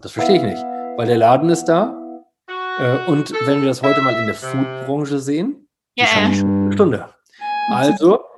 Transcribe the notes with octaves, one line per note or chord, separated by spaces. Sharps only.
B3 E4 E5 F5
F#4
A4
E5
C3
G2
G#5